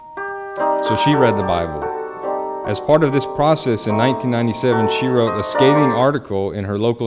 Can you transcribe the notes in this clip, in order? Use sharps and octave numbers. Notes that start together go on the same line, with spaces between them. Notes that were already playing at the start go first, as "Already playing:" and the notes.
Already playing: D#4
G4
G3 C4 D#4
G4 A#4
F#4 A4
G4
F#4 A4
G3 C4 D#4 G4
F#4
G4
A3 C4 D#4
F#4 A4
C5 D#5
G3 A#3 D4 A#4 D5
A4 C5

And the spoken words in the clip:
So she read the Bible. As part of this process in 1997, she wrote a scathing article in her local